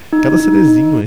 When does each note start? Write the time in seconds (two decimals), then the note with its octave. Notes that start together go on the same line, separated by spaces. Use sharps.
0.13 D#4
0.40 D#4
0.68 D#4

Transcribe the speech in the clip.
Cada CDzinho aí.